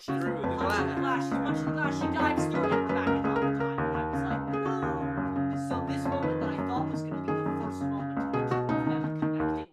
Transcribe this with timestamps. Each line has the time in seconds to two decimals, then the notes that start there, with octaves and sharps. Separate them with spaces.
0.08 C#3 F#4
0.26 C#2 B4
0.44 F2 B4
0.61 F2 A#4
0.73 G#4
0.78 C#3 F#4
0.97 C#3 F4
1.14 C#3
1.32 C#2
1.49 D#3
1.67 D#3
1.84 F#2
2.01 F2 D#4
2.19 F2 D#4
2.37 D#3 F4
2.54 F#2 B4
2.63 G#4
2.71 F#2 A#4
2.89 F#2 B4
3.06 C#2 A#4
3.24 C#2 G#4
3.36 A#4
3.42 C#3 G#4
3.59 C#3 A#4
3.78 D#2
3.95 D#2
4.13 C#3
4.31 C#2
4.47 C#3
4.53 G#4
4.65 C#3 F#4
4.82 D#2
5.01 C#3
5.17 F#2
5.36 C#3
5.53 C#3
5.71 F2
5.87 C#3
6.06 F2
6.12 C#5
6.23 D#3 B4
6.41 F#2
6.58 F#2
6.76 D#3
6.93 D#3
7.11 F#2
7.28 D#3 G#4
7.46 F#2
7.63 F#2
7.81 C#3
7.99 C#3
8.17 C#2
8.33 B2 G#4
8.51 B2 F#4
8.69 C#2 D#4
8.86 D#3
9.04 D#3
9.22 D#3
9.40 D#2